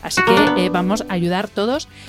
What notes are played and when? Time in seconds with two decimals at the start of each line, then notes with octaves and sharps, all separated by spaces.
0.17 F#4
0.27 A#3
0.37 D4
0.47 B3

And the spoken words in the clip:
Así que eh, vamos a ayudar todos